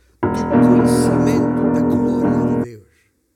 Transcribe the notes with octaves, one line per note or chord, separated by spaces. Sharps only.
E1
E2 B2 A#3 D4
E1
E2 B2 A#3 D4
E1
E2 B2 A#3 D4
E1
E2 B2 A#3 D4